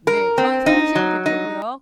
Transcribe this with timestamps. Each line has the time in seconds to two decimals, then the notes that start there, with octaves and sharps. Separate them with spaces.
0.07 A#4
0.38 C4
0.66 D#4
0.95 F#3
1.26 D#4